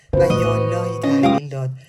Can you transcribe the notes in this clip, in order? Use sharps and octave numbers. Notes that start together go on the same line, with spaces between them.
C#3 F#4 B4 C5
A2 D#5
C#4 D#5
G#3 F4 G4 F5 D6 D#6